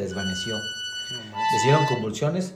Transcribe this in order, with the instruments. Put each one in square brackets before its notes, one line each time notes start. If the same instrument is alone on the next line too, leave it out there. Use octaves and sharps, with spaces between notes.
[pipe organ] F#6
A5 B5